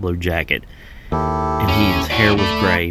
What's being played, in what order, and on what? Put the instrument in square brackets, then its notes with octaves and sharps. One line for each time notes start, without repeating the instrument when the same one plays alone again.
[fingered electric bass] D#2 [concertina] E4 G4 A4
[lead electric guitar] C#4
[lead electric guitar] E4 D5 [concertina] F#4 C#5
[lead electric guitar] A3 [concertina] D5 B5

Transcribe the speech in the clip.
blue jacket and he his hair was gray,